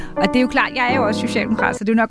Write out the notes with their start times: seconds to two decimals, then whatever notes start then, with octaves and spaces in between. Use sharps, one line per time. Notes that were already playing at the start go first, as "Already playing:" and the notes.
Already playing: D#3 F#3
0.16 D4 D5
0.88 G#2 F3 G#3 B3 D4
1.58 B3 B4